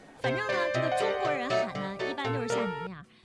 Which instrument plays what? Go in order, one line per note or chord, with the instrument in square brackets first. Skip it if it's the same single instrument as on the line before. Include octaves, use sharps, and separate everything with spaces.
[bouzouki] C3 [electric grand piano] C5
[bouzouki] G3 D4 [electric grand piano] D5
[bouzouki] C3 [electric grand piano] D#5
[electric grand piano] F#5
[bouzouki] G3 D4
[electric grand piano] G4
[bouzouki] D3
F#3 A3 D#4
D3
F#3 A3 D#4
[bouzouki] A#2 [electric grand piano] A4
[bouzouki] G3 A#3 [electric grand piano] A#4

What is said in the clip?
反正呢，这个中国人喊呢，一般就是像你那样，